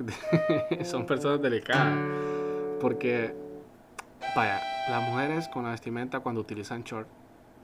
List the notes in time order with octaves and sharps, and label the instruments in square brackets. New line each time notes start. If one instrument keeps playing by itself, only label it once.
[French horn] D#5
F3
D3
[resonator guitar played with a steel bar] D3 F#3
[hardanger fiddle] E5 G5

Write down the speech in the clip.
son personas delicadas, porque, vaya, las mujeres con la vestimenta cuando utilizan short,